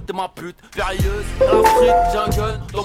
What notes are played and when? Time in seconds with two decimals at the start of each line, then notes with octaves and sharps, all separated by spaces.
1.41 C5
1.52 A4
1.64 A5
1.76 B4
1.88 F5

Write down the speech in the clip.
t'es ma pute. Périlleuse, à la street, j'ai un gun dans